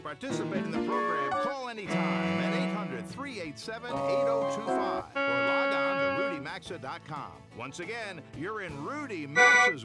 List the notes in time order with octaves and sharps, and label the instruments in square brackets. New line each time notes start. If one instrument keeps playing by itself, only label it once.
[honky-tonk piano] A#2 D#3 E3
G3 A3
A#3 D4 F4
[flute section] G#4 D5 C#6
[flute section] D4 C#5 D6 [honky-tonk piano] F#5
[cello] E3 F#3
[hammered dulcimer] C#3 C#5 D#5 A#5
G5 C6
F#3 C4 E4 F#4
[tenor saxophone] C#4
[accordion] B4 F#5 D6 [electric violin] B6